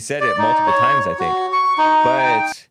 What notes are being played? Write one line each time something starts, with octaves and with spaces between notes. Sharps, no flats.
D5
D#4
C#5
F#4
C#6
D#4
G5